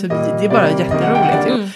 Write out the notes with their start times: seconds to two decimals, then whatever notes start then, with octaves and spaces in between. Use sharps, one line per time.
0.10 A#2 G3 A#3 D#5
0.50 C3 G3 A#3 D5
0.91 C3 D#3 G3 A#3 D#5
1.02 F#5
1.15 G5
1.22 F#5
1.32 D3 G3 A#3 D5